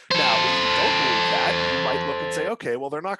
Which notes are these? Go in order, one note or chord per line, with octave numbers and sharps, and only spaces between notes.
A4 C5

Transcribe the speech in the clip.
Now, if you don't believe that, you might look and say, okay, well, they're not